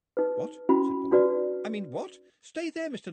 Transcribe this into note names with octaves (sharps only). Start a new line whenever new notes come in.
D#4 B4
C#4 E4 F#4 B5
D4 D#4 F#4 B4 D5